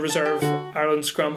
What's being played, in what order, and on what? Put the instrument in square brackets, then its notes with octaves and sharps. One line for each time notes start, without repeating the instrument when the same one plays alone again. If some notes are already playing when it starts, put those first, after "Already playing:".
[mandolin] A5
G4
[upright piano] D3 [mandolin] F#4